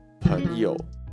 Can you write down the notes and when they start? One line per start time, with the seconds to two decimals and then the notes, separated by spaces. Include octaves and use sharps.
0.25 E3
0.31 D#3
0.38 C#4
0.44 E3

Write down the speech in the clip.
朋友，